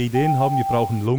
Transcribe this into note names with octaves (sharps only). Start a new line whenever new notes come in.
G5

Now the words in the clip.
Ideen haben, wir brauchen